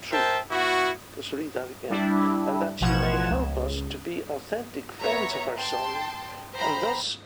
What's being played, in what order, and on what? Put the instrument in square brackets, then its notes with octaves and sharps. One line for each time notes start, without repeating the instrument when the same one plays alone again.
[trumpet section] A#4 C5 E5 G5 A5
B3 E4 F#4
[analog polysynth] G3 D4 E4
A1 B2 F3 F#5 G#6 E7
C#2
[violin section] B3 C#5 E5 A#5
G5 A5 C6
C5 G5 A#5 B5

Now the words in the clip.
truth. Let's read that again. And that she may help us to be authentic friends of our Son, and thus